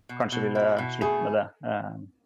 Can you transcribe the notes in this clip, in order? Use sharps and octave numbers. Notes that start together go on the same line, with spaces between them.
B2
B2
E4
B2
A3 G#4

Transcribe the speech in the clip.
kanskje ville slitt med det